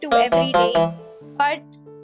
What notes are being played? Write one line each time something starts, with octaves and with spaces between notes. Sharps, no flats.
A#3
E3
F3
E3